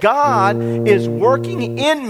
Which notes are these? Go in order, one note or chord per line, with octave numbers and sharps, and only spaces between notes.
A#2
A#2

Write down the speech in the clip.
God is working in